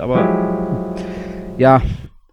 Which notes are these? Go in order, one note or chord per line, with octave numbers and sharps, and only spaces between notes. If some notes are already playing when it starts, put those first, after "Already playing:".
F3 F#3 G#3 E4 G4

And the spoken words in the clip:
Aber ja,